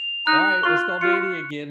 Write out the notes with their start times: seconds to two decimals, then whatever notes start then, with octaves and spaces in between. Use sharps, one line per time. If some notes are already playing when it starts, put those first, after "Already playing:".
Already playing: F7
0.27 D#4 F#6
0.63 F4 C#6
1.01 F4 C#7